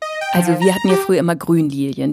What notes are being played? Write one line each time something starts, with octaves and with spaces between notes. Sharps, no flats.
D#5
G5
F3
A#5
G4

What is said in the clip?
Also wir hatten ja früher immer Grünlilien.